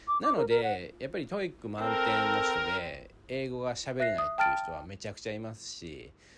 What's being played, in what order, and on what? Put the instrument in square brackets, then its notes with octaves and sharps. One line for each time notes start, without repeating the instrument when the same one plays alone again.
[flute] D6
D6
A#4
A#4
F#5
[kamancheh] C4 [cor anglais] A4 [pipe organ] A#4
[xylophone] E5 F#6 A#6 C7
D#6
G5 A5 F6 A6 D7